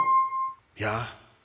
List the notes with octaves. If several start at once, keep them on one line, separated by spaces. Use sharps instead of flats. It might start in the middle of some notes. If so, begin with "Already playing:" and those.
Already playing: C6